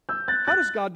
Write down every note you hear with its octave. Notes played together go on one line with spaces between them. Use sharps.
E6 G6
F#6 A6
F#6 A6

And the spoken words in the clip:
How does God